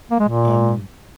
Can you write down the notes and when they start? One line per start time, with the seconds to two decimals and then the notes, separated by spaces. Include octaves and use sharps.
0.11 A#3
0.20 G#3
0.28 A#2